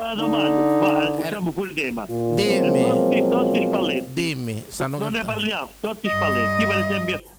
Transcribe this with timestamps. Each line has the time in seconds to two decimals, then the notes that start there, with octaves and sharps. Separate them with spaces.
0.18 D3 D#4
2.09 A#2 F4
2.45 B2 F3 F#3 G#3 A#3 C4
6.06 G2 D#5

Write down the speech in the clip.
fare una domanda, ma eh, usciamo fuori tema. Dimmi. Eh, Totti, Totti Spalletti. Dimmi, stanno non ne cantando. parliamo, Totti Spalletti. Io per esempio